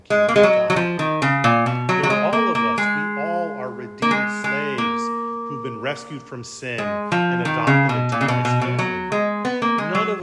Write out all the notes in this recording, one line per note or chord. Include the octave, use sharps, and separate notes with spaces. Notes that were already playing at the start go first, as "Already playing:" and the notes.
G#3
A#3
G#3
F#3
F#3
F3
D#3
C#3
A#2
B2
F#3
F#3
G#3
A#3
A#3
G#3
A#3
G#3
G#3
A#3
G#3
F3
D#3
C#3
B2
A#2
C#3
B2
B2
B2
F#3
G#3
B3
A#3
G#3
F#3